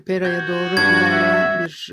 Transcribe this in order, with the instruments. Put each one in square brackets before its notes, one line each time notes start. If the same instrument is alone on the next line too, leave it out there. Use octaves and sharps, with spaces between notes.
[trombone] F#4 [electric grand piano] G6 G#6
[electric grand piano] G2 D4 [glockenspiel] G#6
[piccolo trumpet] E5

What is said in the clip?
Pera'ya doğru ilerleyen bir